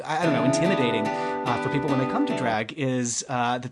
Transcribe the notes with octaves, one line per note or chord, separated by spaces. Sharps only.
C#3 E3 B3 D4
B3 D4 G4 B4
B3 D4 G4 B4
B3 D4 G4 B4
B3 D4 G4 B4
F#3 A3 D4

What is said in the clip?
I don't know, intimidating uh, for people when they come to drag is uh, that